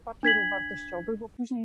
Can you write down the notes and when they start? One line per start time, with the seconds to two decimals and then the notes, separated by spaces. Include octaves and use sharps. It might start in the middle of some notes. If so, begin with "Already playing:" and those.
0.23 D4 G#6 B6 F#7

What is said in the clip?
papierów wartościowych, bo później